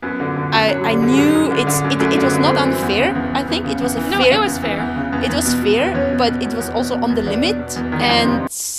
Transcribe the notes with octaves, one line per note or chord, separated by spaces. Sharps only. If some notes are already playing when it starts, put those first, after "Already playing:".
F#2 B3
D3
D3
F#2
F#2 F#3
D3 F#3
G3
D3
G#3
F#2
F#2
D3
D3
F#2
F#2 A3
D3
B3
D3
C4
F#2
E3
E2
C#3
E2
E3
E2
C#3
E2
E3
E2
C#3
E2
E3
E2
C#3
E2
E2
B2
B2
E2
E2 C#4
B2
B2
E2
E2
B2
B2
E2
E2 D4
B2
B2
E2
D#3
F2
C3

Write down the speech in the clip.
I, I knew it's it, it was not unfair I think it was a No, fair it was fair. It was fair but it was also on the limit. Yeah. and